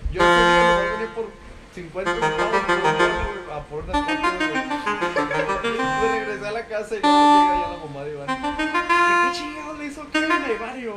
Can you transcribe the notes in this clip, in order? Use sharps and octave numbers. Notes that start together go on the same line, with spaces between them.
F3
F3
D#3
F3
G3
F3
D#3
F3
D4
D#4
F4
D#4
C4
D4
G#3
F3
D3
D#3
G3
A#3
C4
D4
C4
D4
D#4
F4
F4
D#4
F4